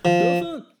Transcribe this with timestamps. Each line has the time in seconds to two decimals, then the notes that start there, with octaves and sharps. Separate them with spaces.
0.05 F3